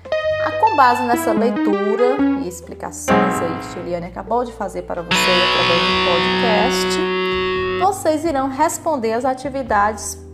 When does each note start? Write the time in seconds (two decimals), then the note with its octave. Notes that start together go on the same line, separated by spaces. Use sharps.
0.12 D#5
0.67 A5
1.13 E4
1.37 G#3
1.56 D#4
1.73 G4
1.99 G#4
2.19 C#4
3.08 B1 G#3 C4
5.11 F#3 B4